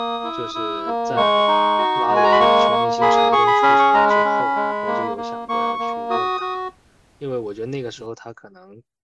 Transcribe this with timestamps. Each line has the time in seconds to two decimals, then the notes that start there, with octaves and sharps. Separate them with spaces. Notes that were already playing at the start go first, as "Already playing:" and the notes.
Already playing: A#3 D#6
0.24 E4
0.55 E4
0.86 A#3
1.17 G#3 C#6
1.48 D#4
1.78 F#4
2.09 G#3
2.17 G#5
2.24 A#5
2.32 B5
2.40 A#3 C#6
2.71 A#3
3.01 G#4 B5
3.17 D#6
3.32 G#4 C#6
3.47 B5
3.63 C#4 B5
3.79 C#6
3.94 G#3 A#5
4.10 B5
4.25 C#4
4.56 G#3
4.87 A#3
5.17 A#3
5.48 A#3 C#6
5.79 A#3
6.10 F#4 D#6
6.41 F#4